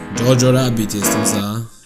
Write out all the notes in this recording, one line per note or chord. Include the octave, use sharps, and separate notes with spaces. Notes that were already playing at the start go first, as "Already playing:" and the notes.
Already playing: E2 D#3 G#3 B3
E2 D#3 G#3 B3
G2 E3 A#3 C#4 E4